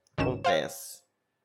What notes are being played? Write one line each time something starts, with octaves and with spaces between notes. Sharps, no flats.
G#1 C#2 D#3 C#4 E7
C5 F5 G5